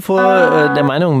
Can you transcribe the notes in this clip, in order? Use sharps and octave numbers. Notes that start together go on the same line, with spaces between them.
B3
C#4